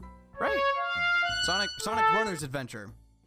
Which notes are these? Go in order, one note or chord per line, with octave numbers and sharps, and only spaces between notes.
C#5
F5
F#6
A4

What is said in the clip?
right? Sonic Sonic Runners Adventure.